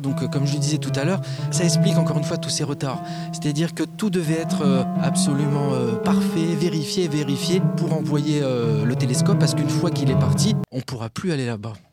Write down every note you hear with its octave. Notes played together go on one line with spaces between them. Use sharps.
E3
C#3
C3
D3
E3
E3
E3
F3
E3
F3
F#3
F#3
F3
E3 F3
F#3
G#3
A3
A3
A3
G#3
G3
G#3
G#3
F#3
E3
D3
D#3
D3
D3
C#3
B2
E3
D#3
D3
D3
C#3
F#2
G2
G#2